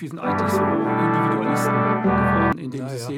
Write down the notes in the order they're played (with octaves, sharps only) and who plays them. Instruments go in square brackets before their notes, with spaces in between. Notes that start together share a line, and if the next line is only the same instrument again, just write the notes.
[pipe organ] G2 E3 G3 [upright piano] B3
[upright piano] A3
G4
E4
[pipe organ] B2 G3 D4 A4
[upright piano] E3
A3
[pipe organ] B2 G3 D4 A4 [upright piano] B3
[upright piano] A3
A3
[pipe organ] E2 B2 B3 G4 [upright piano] G3
[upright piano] E3